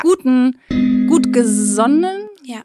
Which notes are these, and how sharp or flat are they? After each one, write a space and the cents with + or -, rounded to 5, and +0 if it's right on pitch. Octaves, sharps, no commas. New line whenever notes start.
G#3 +0 B3 +40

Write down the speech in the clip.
guten, gut gesonnenen ja.